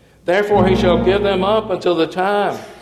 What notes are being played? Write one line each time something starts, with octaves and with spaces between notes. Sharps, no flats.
B1 A#2 G#3 A#3